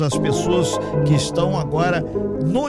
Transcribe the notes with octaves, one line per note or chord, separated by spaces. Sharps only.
G#1 G#2 E3 C5
G#4
F4
A4
B4
C5
D2 D3 B4
C5
B4
A4
G#1 G#2 E3 G#4
B3
G#3
C4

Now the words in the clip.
às pessoas que estão agora no